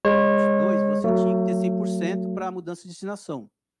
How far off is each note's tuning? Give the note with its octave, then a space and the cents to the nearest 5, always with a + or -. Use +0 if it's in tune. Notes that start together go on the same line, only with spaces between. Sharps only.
G#3 -30 C#5 -35
F#3 +0 A3 +35